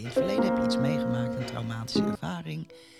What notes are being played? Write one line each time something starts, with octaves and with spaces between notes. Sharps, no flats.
C4
A#3
G#3